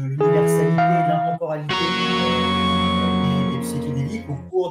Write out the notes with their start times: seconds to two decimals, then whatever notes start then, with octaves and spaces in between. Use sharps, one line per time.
0.21 E3 G#4
0.78 F5
1.70 F2 C#3 F3 F#3 A#3 A#5 C#6